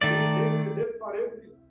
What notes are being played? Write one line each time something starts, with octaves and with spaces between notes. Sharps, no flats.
D#3 A3 D5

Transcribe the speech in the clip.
He tasted death for everyone.